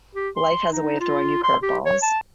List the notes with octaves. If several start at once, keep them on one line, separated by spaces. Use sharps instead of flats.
G4
C6
D#4
F4
C6
G4
C#5
A5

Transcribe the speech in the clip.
life has a way of throwing you curveballs.